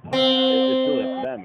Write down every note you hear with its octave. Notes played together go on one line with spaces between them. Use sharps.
C4